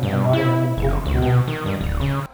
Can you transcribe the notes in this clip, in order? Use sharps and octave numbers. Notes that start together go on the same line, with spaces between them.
G2
E4
F#1
C#2
B2
D#3
G2
D1
C#3